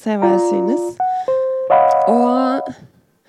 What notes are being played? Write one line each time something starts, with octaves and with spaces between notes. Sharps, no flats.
F4 D5 A#5
F#5
C5
C#5 D#5 F5 F#5 B5